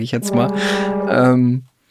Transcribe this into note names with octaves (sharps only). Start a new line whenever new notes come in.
G3 G#3